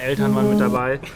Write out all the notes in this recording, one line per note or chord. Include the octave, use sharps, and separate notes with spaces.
G#3
G#3